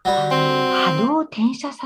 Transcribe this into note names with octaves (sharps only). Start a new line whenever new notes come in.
F#3 G3
C4